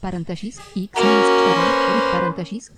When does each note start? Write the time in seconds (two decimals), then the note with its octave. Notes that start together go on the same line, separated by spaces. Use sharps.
0.96 A#3 C#4 F#4 A#4
1.57 B4 C5